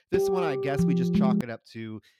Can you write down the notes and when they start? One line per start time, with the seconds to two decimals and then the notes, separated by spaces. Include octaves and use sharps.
0.14 G4
0.79 F3
1.15 G#3